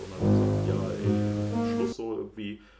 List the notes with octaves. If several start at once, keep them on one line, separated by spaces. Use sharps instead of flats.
G#1
G#2
A#3